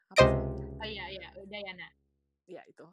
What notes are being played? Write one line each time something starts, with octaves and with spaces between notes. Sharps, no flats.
C#2 C3 C5 D#5 A#6 D7